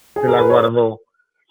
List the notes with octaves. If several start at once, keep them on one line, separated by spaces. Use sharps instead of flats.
G#4
A#4
B4
C#5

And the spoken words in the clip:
se la guardó.